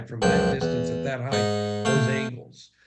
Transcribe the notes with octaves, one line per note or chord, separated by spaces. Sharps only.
C#2 F#2 F3 G5
E2
G#2 D#4
A3 F5 G5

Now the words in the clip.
from that distance at that height, those angles.